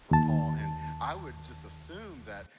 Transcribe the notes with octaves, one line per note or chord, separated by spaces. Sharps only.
D#2 A5